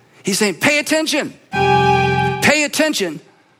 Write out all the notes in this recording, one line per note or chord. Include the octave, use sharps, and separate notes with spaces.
F2 C3 G3 G4 G5 G#5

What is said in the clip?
He's saying, pay attention. Pay attention